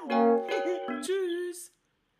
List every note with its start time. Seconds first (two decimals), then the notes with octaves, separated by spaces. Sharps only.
0.09 A#3 C#4 F#4 A#4 C#5 G5
0.49 F#4 A#4 C#5 G5
0.88 B3 D4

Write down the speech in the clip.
Jo, tschüss. Tschüss.